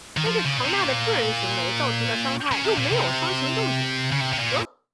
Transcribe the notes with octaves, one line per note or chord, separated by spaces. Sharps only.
D#3
F3
C#3
A#2
C3
A#2
C#3
C3
A#2
C3
C#3
C3
C3
A#2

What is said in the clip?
但是唐娜的个人行为造成的伤害又没有伤情证据，得。